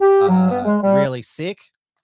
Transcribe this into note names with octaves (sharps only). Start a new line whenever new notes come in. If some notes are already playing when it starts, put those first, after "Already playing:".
G4
F#3
B3
G#3
G3